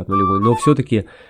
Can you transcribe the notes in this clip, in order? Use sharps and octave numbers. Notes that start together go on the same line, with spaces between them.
D6
C#6
A5
C#6